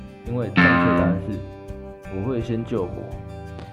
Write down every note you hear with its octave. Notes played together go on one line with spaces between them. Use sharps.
F2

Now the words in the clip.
因为正确答案是我会先救火，